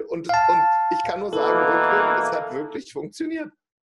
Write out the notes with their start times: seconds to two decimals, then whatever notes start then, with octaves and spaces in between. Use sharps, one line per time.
0.29 F5 A5
1.33 B2 E3 A#3 A4